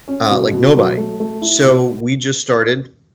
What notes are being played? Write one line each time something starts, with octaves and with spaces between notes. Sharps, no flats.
C#4
B2
B2
F#3
A3
A3
E4
B2